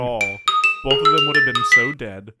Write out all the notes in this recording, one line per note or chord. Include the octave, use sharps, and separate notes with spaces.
D7
D#6
E7
G#4
E6
F7
A6
D#6
B6